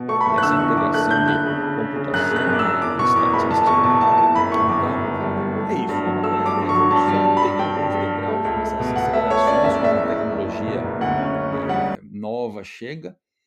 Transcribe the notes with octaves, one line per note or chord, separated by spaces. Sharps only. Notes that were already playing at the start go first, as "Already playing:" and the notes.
Already playing: B2
A3 C#6
B5
F#1 C#6
F#6
D3 E6
E2 C#6
F#1 D6
A3 F#6
D3 G6
D3 F#6
C#3
C#3
C#3
C#3
F#2 F#6
C#3
F#6
F#2
D6
E6
F#2
E2 D6
B2 C#6
E2 D6
F#1 B5
F#1 A5
E2 C#6
B2 A5
F#1 A5
E3 A5
F#2 B5
G1 C#6
F#2 D6
F#2
G1
G3
G3
A3
F#3
G2
F#3
A3 E6
G2
D6
G2
C#6
F#3
G2 A5
G3
A5
G3
B5
G2
G2 G5
G2
G2
G3
A3
C#2
A3
B2
B2 F#5
A3 E5
A3 C#5
C#4 D5
F#1 E5
D5
F#1 E5
E2
F#1
F#1
F#1
B2
F#1
D2 F#5
C#4
C#4
C#3
G3 F#5